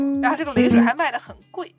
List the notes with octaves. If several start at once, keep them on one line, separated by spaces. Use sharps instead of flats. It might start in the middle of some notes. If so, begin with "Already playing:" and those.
Already playing: C#4
B3
A#3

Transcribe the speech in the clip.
然后这个镭水还卖的很贵。